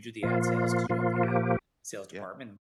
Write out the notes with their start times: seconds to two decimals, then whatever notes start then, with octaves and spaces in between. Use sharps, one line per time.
0.23 A#2 F3 A#3 F4
0.89 A#2 F3 A#3 F4
1.23 G4